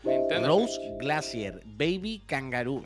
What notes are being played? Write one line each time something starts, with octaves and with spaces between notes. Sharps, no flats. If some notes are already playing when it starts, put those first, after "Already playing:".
D4 E4 G4 C5 D#5 E5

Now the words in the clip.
Nintendo Rose Switch. Glacier, Baby Kangaroo.